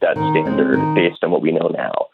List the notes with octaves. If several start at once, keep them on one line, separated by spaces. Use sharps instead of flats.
D#3
G#3 C4
D#3